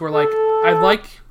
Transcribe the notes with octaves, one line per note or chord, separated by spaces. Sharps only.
A4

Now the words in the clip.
Where like I like